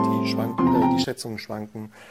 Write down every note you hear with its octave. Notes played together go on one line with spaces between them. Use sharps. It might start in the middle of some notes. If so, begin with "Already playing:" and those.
Already playing: A2 G3 C4 A5 C6
E2 C3 F3 C4 C6
A#5
A5
G5 A#5